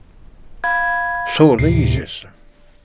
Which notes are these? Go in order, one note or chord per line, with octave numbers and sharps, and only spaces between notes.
F5 B5 G#6
D2 A2 C3 C7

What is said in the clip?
Sahurda yiyeceğiz.